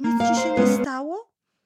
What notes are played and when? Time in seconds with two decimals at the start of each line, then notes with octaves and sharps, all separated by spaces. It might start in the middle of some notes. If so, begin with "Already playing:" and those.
0.04 A#3
0.20 A#3 F5
0.37 C5
0.57 G#3 B3 C#4